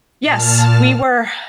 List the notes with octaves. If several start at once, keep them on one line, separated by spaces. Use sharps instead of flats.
A#2 A5 F6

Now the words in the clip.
Yes, we were.